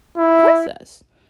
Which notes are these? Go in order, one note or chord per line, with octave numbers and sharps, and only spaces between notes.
E4